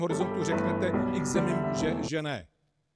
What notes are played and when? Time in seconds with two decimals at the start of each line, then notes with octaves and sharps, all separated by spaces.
0.10 G1 G2 G3 A4
0.20 G4
0.31 A4
0.42 A4
0.52 G1 G2 E3 A3 B4
0.94 B1 B2 G3
1.35 E2 D3 G3 D5
1.50 E5
1.64 E5
1.77 E1 E2 E3 A3